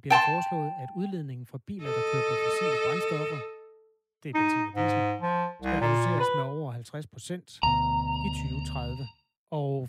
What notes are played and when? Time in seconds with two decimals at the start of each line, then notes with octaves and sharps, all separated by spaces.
0.10 G5 A5 C6
1.82 A4 D#5
4.34 D#4
4.75 G#2
5.21 F3
5.62 C2
5.81 A#2
6.20 B4
7.63 D2 B2 A#5